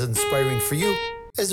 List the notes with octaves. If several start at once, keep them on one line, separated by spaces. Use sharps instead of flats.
G#4
A#4